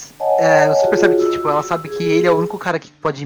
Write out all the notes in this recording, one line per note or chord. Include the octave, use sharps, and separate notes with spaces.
C#5 D#5 F#5 G#5 A5
F4 F#4 G#4
E6
G#4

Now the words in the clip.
é, você percebe que, tipo, ela sabe que ele é o único cara que pode